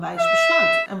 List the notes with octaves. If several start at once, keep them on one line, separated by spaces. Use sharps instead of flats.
E5